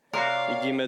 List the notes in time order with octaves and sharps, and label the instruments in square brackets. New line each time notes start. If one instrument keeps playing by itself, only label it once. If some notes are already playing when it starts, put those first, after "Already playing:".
[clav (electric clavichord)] C3 F#4 [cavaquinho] A#4 [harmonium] C#5 D5 [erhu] F5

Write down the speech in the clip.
Vidíme